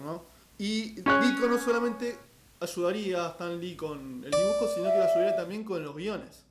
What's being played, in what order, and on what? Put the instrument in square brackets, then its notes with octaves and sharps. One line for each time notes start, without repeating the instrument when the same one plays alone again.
[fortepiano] C#4 C#5 F#6
[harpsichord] D5
[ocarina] E5